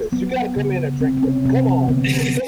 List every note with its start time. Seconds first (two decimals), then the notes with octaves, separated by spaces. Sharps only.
0.12 F#3 B3
0.34 F#3
0.56 C#3
0.79 C#3
1.00 C3 C4
1.17 C4
1.22 C3 C#4
1.45 C3 C4
1.66 F3
1.88 D3 B3
2.11 D3